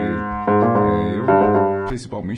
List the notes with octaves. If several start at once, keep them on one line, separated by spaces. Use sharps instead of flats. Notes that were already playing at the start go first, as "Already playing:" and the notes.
Already playing: G#2
G#2
A#2
G#2
G2
G#2
G2